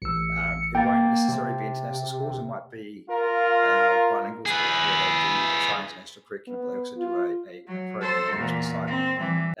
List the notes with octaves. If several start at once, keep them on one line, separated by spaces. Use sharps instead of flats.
A1 E6 C#7
A#3 G5 A6
C3
F4 A#4
G#4 B4
B3
F4
F#3
A4 C5
E2 A#2
C4
E3 G3